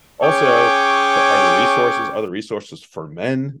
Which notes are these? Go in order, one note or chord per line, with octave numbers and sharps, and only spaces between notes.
C#4 G#4 C#5 G5 C#6 D6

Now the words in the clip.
also the, are the resources are the resources for men?